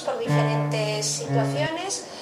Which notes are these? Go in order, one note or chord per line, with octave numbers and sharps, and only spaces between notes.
D3
C#3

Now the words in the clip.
por diferentes situaciones